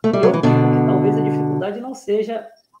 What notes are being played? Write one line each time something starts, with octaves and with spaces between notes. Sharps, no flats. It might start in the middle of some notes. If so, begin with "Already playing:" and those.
A3
G3
F#3
E3
B2 D3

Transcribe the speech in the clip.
Eu digo que talvez a dificuldade não seja